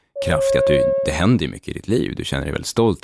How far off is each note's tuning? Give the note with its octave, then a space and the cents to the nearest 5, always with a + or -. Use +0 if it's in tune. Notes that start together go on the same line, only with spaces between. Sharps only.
C#5 -35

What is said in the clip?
kraft i att du, det händer mycket i ditt liv, du känner dig väldigt stolt